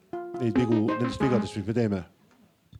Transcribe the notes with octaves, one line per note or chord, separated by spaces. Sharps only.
F4
F4
C4 G#4
D#4
D#4 C5
C4
G#3 G#4